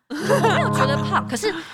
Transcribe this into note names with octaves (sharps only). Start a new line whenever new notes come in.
G#2 C#3 F3 G#3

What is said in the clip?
我没有觉得胖， 可是